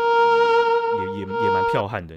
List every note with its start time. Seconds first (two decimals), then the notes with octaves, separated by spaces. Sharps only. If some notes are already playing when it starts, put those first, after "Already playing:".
Already playing: A#4
1.31 A#4